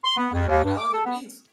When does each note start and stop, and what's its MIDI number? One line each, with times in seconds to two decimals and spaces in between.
0.05 0.15 84
0.17 0.28 59
0.33 0.46 41
0.48 0.61 39
0.64 0.73 43
0.78 0.89 86
0.93 1.03 69
1.05 1.15 59